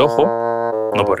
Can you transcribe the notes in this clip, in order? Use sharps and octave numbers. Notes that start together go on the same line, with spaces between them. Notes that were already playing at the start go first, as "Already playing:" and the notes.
Already playing: A#2
A2
G#2